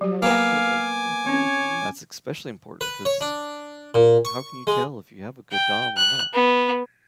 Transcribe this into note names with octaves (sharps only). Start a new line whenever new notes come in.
F#3 G3 G4
A#3 B3 F5 G#5 D6
C4 C#4 C#5
B4
C#5
D4
A#2
C#6
G#3
G5
F#6
B3